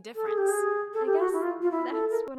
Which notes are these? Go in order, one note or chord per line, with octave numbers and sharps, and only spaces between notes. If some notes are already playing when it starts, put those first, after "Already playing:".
A4
G#4
G4
G#4
A4
G4
F#4
E4
F4
F4
E4
A4
A#4